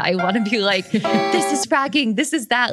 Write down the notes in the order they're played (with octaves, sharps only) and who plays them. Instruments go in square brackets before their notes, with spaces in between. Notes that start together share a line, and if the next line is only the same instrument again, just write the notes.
[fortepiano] F5 G5
[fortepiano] E4 [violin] G4 C#5